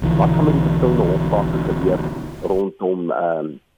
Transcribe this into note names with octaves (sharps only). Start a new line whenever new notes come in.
B1 D3 E3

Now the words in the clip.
Wat gaan met die verskillende hofsaake gebeur rondom ehm uh,